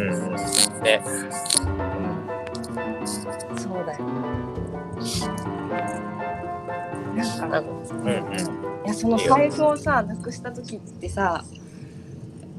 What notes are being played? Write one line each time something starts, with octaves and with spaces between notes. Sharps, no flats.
G2 C5
G#2
G2 F5 A5 C#6
G2
G#2 C5
G2 F5 A5 C#6
G2 C5
F5 A5 C#6
F#2 F#4
G2
F#2 B4 E5 A5
G2
G#2 F#4
B4 E5 A5
A#2 F#4
A#2
B4 E5 A5
A2
G#2 F#4
B4 E5 A5
A#2 F#4
A4 D5 F#5 B5
B2 F#4
C3
B2
A4 D5 F#5 B5
F#4
A4 D5 F#5 B5
A#2 F#4
G#2 A4 D5 F#5 B5
G2 F4
G2
A2 G#4 C5 F5 A5
G#2
F4
G#4 C5 F5 A5
F4
G#4 C5 F5 A5
G2 F4
G2
A2 G#4 C5 F5 A5
A#2
E4
G4 B4
A#2 E4
A2
G4 B4
G2
E4
G4 B4
E4
G4 B4
C#3
C3 C#4
C#3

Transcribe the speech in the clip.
うん。ね。うん。そうだよね。なんかうんうん、いやその財布をさなくした時ってさ